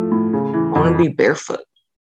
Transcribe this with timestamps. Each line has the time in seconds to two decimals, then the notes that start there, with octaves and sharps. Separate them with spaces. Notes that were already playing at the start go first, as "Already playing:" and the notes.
Already playing: F3 A3
0.12 A2
0.33 C#3
0.53 E3
0.75 F2